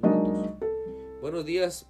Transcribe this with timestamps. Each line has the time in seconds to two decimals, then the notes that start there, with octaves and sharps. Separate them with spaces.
0.03 F#3 G#3 A#3 D4 D#4 D#5
0.62 A4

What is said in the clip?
bultos. Buenos días